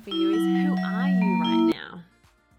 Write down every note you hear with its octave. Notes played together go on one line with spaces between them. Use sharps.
E4
F#3 F#5
F#3
F#3 E5
F#3
A#3
E4